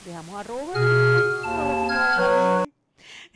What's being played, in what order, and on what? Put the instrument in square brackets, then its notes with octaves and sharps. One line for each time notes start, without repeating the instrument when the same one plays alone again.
[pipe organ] B2 F6 [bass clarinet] G#4
[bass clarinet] D#2 [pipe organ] A5
[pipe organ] F6 G#6
[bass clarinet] F#3 [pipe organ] B4